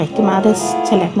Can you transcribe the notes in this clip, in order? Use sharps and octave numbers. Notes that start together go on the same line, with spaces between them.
D3 F#3 G#3 C4 C#4
F#3 A3 A#4
A3 B3 E4 F4 G#4